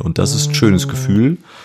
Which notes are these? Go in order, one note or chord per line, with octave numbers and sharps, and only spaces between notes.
C#3
D3
C#3
C3